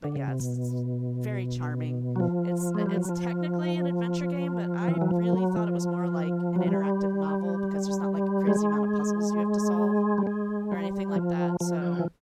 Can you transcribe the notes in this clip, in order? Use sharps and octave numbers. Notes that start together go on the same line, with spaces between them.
D3
C#3
C3
B2
F#3
F3
G#3
G3
F#3
F3
E3
F#3
F3
F#3
F3
F#3
G3
G#3
G3
G#3
G3
F3
F3
E3